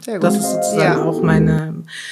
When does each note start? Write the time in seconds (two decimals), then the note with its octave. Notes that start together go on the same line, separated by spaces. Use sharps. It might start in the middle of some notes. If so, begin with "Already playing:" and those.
0.21 G#3 C4 F#4 F5
0.44 C5 D#5 F5
0.85 B3 D#4 E4 F#4 G4 A4
1.24 D#2 G#3 B3